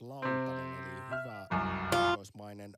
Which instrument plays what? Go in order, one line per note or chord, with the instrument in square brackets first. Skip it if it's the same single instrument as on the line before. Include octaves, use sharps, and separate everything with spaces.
[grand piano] C3 C4
E5 F6
F1 C2 F#2
[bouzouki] F4